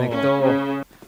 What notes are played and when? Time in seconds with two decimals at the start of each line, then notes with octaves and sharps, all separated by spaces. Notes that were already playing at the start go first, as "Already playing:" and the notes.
0.11 C#4
0.42 C#3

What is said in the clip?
desconectó.